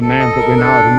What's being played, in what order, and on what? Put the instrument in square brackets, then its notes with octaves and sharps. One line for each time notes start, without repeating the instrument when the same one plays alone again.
[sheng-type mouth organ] A4
D#5
A4
A#4
D4 A4